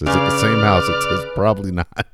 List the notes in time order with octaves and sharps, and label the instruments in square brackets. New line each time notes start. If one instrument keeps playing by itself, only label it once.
[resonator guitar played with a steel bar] C#3 [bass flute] B4 [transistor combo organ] D5 F6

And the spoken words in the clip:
Is it the same house? It says probably not.